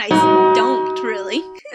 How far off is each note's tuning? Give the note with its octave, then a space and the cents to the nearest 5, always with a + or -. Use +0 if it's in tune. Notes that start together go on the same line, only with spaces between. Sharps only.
D#4 +35 F#4 +30